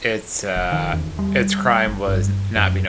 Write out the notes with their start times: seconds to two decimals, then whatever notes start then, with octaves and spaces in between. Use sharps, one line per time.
0.56 E1
0.72 D#3
0.93 E2
1.19 G3
1.87 F#1
2.07 G2
2.56 F#2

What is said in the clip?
it's uh its crime was not being